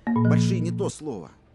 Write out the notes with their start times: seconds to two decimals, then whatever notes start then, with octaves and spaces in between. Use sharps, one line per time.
0.07 A#3
0.16 A#2
0.25 F3